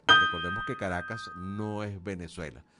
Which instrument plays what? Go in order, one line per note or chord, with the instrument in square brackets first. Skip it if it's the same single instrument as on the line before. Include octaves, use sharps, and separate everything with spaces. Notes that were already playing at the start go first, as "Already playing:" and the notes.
[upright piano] D#6 G6 G7